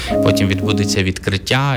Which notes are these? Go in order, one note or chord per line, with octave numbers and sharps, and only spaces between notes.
F5
G#2 G#3 C#4 D#5
G#2 G#3 C#4